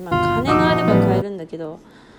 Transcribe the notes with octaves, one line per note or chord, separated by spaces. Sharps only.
G1 D#2 B2 F4
A#1 F3 D#4 F#4 D6 E6
A1 A2 G3 G#3 B3